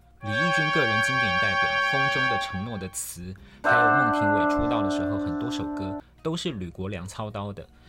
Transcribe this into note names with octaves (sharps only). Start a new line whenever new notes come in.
C#5 G5
D4 C5 E5 F#5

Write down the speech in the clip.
李翊君个人经典代表《风中的承诺》的词，还有孟庭苇出道的时候很多首歌都是吕国良操刀的。